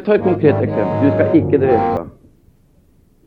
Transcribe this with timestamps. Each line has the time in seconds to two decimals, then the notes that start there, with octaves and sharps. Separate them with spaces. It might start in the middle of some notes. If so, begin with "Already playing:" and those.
0.17 G#1 G#3 A#3
0.41 G#2 D#3 G3 A3
0.65 G#1 F#3 G#3
0.90 G#2 D#3
1.14 G1
1.39 F#2 D3 F3
1.62 G1 A#3 C4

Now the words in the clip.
ta ett konkret exempel. Du ska icke dräpa.